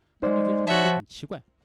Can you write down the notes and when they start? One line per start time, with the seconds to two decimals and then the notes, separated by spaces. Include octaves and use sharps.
0.22 G#3 D#4 C5 D5
0.66 F3 F#4 C#5 E5